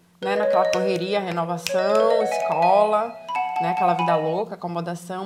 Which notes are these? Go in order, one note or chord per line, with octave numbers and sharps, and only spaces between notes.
B4
D#5
C#5
D#5
D#5
B4
C#5
D#5
C#5
B4
D#5
F#5
E5 G#5
G#5
A5
E5 G#5
B5
F#5 A5
F#5 A5
F#5 A5
G#5 B5
D#5